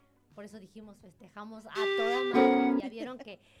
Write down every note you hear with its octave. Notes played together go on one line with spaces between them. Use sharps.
G4
B3 C#4 F#4 A4 A#4 C5 F#5